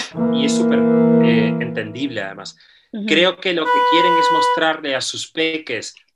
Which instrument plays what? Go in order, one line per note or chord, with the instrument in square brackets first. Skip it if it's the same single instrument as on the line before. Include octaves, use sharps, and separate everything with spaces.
[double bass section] E3 A#3
[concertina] B4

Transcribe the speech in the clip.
y es súper entendible además, creo que lo que quieren es mostrarle a sus peques